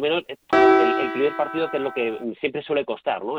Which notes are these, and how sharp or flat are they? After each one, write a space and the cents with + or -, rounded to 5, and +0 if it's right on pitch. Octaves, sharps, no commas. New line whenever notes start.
E4 -5 G4 -40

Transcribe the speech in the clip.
menos el, primer partido que es lo que siempre suele costar, ¿no?